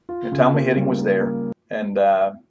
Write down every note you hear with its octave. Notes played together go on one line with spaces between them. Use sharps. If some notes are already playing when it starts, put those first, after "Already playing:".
F4
C#3
A#3
G3
A#3
A#3